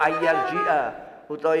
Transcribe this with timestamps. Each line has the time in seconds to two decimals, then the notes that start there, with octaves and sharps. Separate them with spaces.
0.10 D#5
0.21 B4
0.32 G4
0.43 F#4
0.54 G#4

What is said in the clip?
ayyarji'a utawa